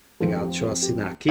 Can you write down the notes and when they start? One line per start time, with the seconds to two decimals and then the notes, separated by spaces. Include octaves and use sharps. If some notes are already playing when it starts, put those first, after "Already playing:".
0.20 F2 F3 C4 F4 A4
0.41 G4
0.62 F4
0.82 G4